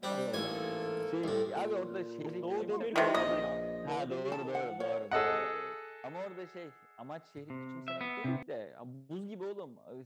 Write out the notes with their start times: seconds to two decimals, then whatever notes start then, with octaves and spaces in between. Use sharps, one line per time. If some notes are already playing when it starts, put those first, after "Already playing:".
0.03 G3 C4 D4
0.34 A1 G#2 A#3 A4 G#5
1.24 C2 A2
1.56 A#2
2.96 C3 D#3 E3
3.14 A#1 D#5
4.32 A5
4.55 F#5
4.80 C#5
5.11 G#4 A4 D#5 F#5
7.50 C3
7.88 E5
8.01 B3
8.24 C3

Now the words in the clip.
Allah Allah. Şey abi orada şehri Doğu Demirkol adına. Ha, doğru, doğru, adına, doğru, doğru. e, Ama orada şey amaç şehri küçümsemek değil de buz gibi oğlum.